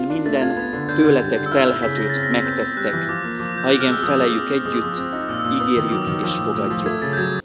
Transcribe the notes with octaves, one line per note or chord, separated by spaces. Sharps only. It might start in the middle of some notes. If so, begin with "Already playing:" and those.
Already playing: F4
D4
A3 A6
F4 G#6
B3 G#6
D3
D3 G6
D3
G3
D3
E6
E4 F6
E4
C#3 B6
C#3 A#6
C4 A6
A#6
C4
B3 G6
B3
G3 F#6
E3
F3 D6
A#3
F3 D6
F3 G6
C3 F#6
F6
G#3 E6
F3 D#6
G#3
C4
C4
G#3 D#6
F3
C4
D#4
A#2 E6
E6
A#2
D#6
B3 D#6
D#3
F#3 D6
D#3
F3
A2
A2
F3
A3 G#6
C#3 A6
G6
F#3 G#6